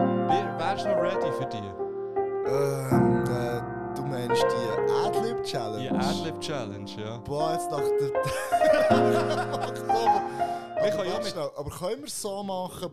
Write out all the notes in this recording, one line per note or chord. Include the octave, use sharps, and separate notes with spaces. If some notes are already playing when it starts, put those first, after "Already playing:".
Already playing: A#2 G3 C4 F5
G5
G5
F5
D#5
C5
D5
A#4
C5
F4
G4
G4
G#4
A#4
C2 A#2 F3 A#3
A#4
C5
A#4
G#4
F4
G4
F4
G2 F3 C4
F4
G#4
C5
F5
D#5
D5
D#5
A#2 G#3 C4 F5
G5
G#5
G5
F5
D#5
D5